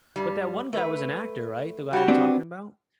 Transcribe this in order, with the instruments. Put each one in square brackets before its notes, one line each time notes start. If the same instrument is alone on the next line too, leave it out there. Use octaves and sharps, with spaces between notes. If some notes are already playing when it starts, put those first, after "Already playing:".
[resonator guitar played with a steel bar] G2 G3
A3 B4
[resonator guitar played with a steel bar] G3 G4 [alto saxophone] F#4
[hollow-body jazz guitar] B3 C4 D4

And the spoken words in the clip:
But that one guy was an actor, right? The guy I'm talking about.